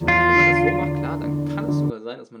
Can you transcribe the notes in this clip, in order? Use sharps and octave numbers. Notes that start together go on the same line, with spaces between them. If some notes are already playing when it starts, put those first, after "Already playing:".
Already playing: E2 F3
F4
D3
D3
D3
D3